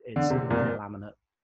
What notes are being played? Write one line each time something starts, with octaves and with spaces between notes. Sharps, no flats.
D3
C3
A#2